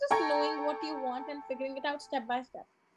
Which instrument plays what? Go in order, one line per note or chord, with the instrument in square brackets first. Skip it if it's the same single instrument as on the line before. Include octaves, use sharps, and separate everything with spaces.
[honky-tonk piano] A4 G5 A#5 C#6 G#6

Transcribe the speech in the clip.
just knowing what you want and figuring it out step by step.